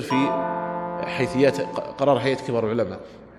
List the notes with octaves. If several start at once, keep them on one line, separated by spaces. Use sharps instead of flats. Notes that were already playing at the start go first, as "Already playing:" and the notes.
F3 A3 D4 B5